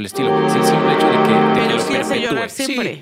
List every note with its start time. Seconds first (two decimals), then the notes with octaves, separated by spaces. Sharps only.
0.15 D#3 F#3 A3 C4 G4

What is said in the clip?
el estilo. Es el simple hecho de que, de pero que lo sí hace llorar siempre.